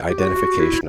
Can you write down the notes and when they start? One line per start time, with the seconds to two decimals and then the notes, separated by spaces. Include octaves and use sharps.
0.09 G4
0.19 F#4
0.59 E4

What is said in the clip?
identification